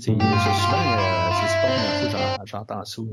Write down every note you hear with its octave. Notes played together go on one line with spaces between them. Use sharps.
A2
G2 G4
F4
G4
F4
G4
F4
E4
F4
E4
C4
D4
C4